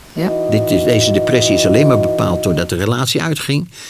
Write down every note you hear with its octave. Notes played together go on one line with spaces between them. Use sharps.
E3 D#4 F#4 D#5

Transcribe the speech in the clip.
Ja. Dit is, deze depressie is alleen maar bepaald doordat de relatie uitging.